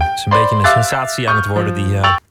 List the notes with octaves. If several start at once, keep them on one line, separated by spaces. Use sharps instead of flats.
G5
C5 D5 B5 C6
E5 F5 D6 E6 F#6 A6
C#6 D#6 F6 G6
F3
G5 C#6 E6 A6 F7 F#7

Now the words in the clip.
Het is een beetje een sensatie aan het worden, die eh,